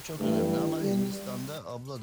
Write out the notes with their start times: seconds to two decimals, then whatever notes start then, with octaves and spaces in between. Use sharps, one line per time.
0.19 G2 E3 A3
0.82 G3